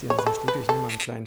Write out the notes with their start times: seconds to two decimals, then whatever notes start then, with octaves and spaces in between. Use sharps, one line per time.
0.10 C#5
0.19 B4
0.27 A4
0.48 B4
0.69 A4